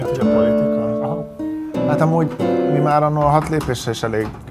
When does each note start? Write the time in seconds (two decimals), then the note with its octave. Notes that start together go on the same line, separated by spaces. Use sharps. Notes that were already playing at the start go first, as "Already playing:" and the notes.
0.02 F4 B4
0.21 A3 D4
1.39 D#4
1.74 B2 E3 F#3 C4 D4
2.03 B3
2.39 D3 F#3 B3 C4 F4 B4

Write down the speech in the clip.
Mert, hogy a politika? Aha. Hát amúgy mi már a hat lépésre is elég